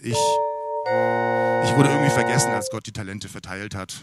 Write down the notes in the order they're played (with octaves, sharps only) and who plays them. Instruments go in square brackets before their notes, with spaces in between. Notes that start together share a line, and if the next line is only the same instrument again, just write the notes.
[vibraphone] A4 D5 A#5
[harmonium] A#2 F#5 A#5 [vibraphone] C5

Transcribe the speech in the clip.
Ich ich wurde irgendwie vergessen, als Gott die Talente verteilt hat.